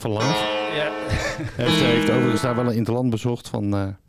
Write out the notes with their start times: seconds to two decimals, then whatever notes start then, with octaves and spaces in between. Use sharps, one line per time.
0.20 G#2 A3
1.66 E3 G#3 A3 D#4 A#4